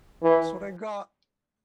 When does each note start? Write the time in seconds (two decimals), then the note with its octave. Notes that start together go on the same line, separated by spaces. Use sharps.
0.22 E3